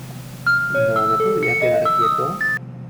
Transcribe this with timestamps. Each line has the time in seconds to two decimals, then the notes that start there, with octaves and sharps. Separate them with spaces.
0.47 F6
0.75 C#5
0.96 E6
1.20 A4
1.43 C#7
1.62 D#5
1.85 E6
2.02 D#6
2.41 A6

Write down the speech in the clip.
no me podía quedar quieto,